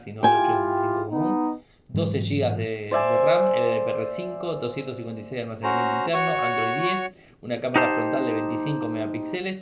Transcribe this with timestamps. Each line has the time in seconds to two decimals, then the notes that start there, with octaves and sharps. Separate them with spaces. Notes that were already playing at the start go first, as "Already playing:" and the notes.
0.23 E4 F4 G4 G5 G#5
1.11 B3 D#4
1.94 G#2 E3 F#3 G#3
2.91 C5 D5 E5 G#5
5.63 C#4 F#4 C5 A#5
6.13 F#4 C#5 C#6
7.76 D#4 G4 C5 A5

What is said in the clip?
sino el 865 común, 12 GB de, RAM, LDPR5, 256 de almacenamiento interno, Android 10, una cámara frontal de 25 megapíxeles,